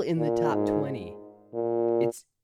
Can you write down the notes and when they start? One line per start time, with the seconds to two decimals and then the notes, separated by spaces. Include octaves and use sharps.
0.17 A#2
0.51 G#2
1.54 A#2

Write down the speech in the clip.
in the top twenty. It's